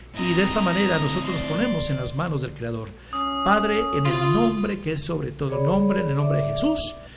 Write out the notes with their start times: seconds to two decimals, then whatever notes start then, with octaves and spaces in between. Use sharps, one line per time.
0.15 A2 C4 D#5 A#5
1.25 D5 C6
3.13 C#4 D#6
4.05 E4 F4 C6
5.49 G#4 C#5 D5 B5
6.19 D5 E5 D6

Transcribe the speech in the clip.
y de esa manera nosotros nos ponemos en las manos del Creador. Padre, en el nombre que es sobre todo nombre, en el nombre de Jesús,